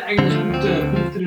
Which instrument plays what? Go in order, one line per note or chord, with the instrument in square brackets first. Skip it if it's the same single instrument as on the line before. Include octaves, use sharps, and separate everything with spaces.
[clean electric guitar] D3 C4
F3 A3
D2 C4
D3
D2
F3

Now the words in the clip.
eigentlich gute Punkte, die